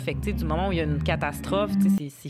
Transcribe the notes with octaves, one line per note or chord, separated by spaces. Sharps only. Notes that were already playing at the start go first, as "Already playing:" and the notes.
Already playing: C3
C#2
A#3
C#3
D#2
D2
C#3
D2
D4
G3